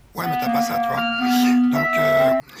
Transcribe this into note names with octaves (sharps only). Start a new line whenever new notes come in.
B3
A#3
F6
B3
E5
C4